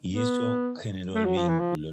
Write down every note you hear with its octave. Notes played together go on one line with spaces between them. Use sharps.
B3
A3
F#3
F3
E3
F3